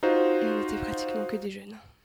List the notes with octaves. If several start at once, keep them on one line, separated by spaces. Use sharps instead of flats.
D#4 F4 F#4 C5